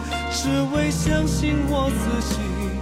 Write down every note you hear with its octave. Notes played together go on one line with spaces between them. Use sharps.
F5
D3
A2 E3
E2 C#3
F#3 A3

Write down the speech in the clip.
只为相信我自己